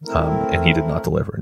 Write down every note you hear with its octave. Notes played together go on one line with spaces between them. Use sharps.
A3 C4 E4 A#4